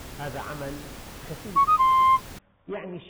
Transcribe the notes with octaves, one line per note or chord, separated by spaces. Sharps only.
C#6
D#6
C6